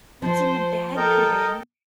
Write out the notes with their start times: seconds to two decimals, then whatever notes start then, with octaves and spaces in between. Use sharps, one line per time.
0.22 F3 C5
0.97 A4 A#4 D#5 G5